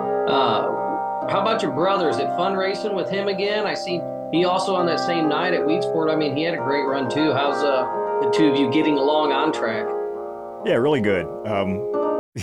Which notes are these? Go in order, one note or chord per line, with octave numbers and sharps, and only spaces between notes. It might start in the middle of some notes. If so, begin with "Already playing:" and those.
Already playing: C3 G3 G#4 A#4
C3 A#4
G3
C3 D#4
G4
G3
F4
G4
C3 F4
G3
C3
G3
C3
G3
C3 G4
G3 G#4
C3
G3
A#2 A#4
C5
F3 G#3
A#4
A#2 G4
G#4
F3 G#3
A#4
A#2 C5
F3 G#3 A#4
A#2 A#4
G#4
F3 G#3
G4
A#2
G#3
A#2
G#3
A#2 D4
D#4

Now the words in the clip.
uh, how about your brother? Is it fun racing with him again? I see he also on that same night at Weedsport. I mean, he had a great run too. How's uh, the two of you getting along on track? Yeah, really good. Um,